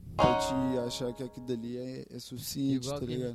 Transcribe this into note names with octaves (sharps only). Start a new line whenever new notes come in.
G#3 C#4 D#4 F#5